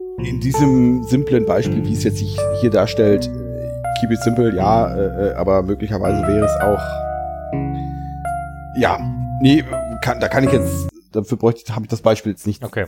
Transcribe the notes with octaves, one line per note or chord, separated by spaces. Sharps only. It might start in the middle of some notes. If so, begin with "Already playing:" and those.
Already playing: F#4
C2 A#2 F3
A4
A1 G2 D3 F3
D5
C2 B2
F5
F5
C2 C3 F3
D2 D3 F3 F5
E5
D#5
F#5
C#2 C#3 E3
F5
C2 B2
E5
F2 C#3 E3 C#5